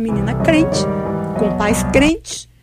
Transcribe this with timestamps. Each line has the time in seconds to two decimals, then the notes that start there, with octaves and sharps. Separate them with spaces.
0.08 C2 C3 E3
0.30 A4
0.40 E2 C#3 F#3 D#5
0.56 C#5
0.72 G#2 D#3 G3 D5
1.03 G#2 E3 G3
1.36 E2 B2 F#3 D#5
1.67 C2 B2 F#3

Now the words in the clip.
menina crente, com pais crentes,